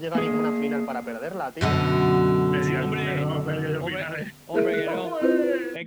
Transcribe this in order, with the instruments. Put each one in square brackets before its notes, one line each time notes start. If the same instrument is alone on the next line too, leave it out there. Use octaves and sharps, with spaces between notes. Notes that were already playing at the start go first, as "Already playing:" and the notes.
[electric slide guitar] A#3 G#4
[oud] F#2 B2 D3
[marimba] E4 G#4 A#4 E5
F#6
C4 E4 F4 B4 C5
B4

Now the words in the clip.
llegado a ninguna final para perderla, tío? Hombre, Sí, hombre. que no, he perdido yo Hombre, finales. Hombre, que no. En